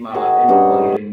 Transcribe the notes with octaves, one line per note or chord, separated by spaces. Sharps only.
D#3 F#4 G#4
G2 C#4 D#4